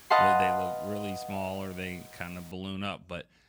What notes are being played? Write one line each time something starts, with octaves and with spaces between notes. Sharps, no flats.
B4 D#5 F5 F#5 A5 C6